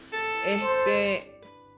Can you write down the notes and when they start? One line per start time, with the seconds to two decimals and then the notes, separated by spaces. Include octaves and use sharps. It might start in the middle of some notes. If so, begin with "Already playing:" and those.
0.13 A4
0.62 C5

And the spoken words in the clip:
Este,